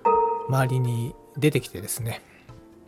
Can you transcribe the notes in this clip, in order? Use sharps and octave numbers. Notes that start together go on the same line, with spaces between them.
A4 A#4 A#5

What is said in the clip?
周りに出てきてですね、